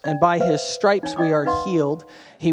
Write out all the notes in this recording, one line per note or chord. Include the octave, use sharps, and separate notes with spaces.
D5 G5
B4 C5 E5 F5
D#4 C#5 G#5
D5 D#5 G5 D6 D#6
D#4 B4 D#5 F5 F#5 C6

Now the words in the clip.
and by his stripes we are healed. He